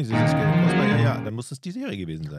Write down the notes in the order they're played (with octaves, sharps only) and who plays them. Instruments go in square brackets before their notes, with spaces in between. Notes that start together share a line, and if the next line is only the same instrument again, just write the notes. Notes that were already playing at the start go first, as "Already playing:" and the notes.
[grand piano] D#2 D#3 A#3 D#4 [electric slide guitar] A#2
[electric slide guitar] C#3
D#3
F3
[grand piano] C#3 F3 A#3 [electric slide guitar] F#3
[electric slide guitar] G#3
A#2